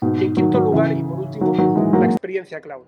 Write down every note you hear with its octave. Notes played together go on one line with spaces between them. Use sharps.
G#2 B2
D#3 F#3
D#3 F#3
C#3 E3
D#3 F#3
D#3 F#3
E3 G#3
F#3 A#3